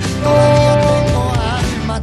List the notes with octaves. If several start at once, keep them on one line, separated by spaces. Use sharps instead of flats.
B2 D4
A#1 F2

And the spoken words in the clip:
todavía tengo alma,